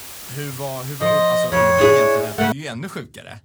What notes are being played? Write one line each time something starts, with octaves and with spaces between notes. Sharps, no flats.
F3 D#5
F2 C#5
D4 E4 G#4
C#3 A3 F#5